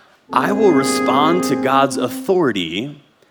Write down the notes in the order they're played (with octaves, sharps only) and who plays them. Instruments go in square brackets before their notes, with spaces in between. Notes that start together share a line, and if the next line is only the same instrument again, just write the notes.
[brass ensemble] G1 A#2 G#4 [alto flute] C4